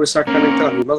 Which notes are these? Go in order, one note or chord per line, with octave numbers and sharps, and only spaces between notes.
A#3 C4 C#4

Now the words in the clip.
exactamente las mismas